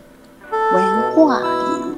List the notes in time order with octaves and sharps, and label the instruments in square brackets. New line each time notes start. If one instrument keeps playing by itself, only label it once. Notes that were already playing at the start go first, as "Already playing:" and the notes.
[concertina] A4
[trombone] B2
[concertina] E4 E6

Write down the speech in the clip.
文化里，